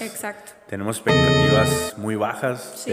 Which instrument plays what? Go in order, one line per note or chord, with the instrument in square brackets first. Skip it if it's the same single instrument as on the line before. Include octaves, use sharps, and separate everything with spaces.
[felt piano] E1 F2 [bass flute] C#3 [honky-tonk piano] A4 [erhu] D#5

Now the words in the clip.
Exacto. Tenemos expectativas muy bajas Sí.